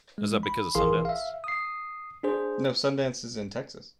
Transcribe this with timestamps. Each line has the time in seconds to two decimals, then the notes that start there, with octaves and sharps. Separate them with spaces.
0.18 G#3
0.43 B5
0.75 A1 E3 G#4 A#4 F5 C6
1.05 E5 F5
1.44 D#6 C7
2.23 D4 G#4 C5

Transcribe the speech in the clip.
Is that because of Sundance? No, Sundance is in Texas.